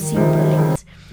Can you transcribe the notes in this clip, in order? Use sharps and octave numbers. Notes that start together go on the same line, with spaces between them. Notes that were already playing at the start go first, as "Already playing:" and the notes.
Already playing: D#3
C#2 C3 F3 G#3 D#4
C#3 F3 C4